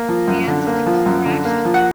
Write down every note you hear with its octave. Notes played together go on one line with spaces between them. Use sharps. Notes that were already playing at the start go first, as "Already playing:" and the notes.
Already playing: A#3
F3
F#2
D3
A#3
F3
F#2
D3
A#3
F3
F#5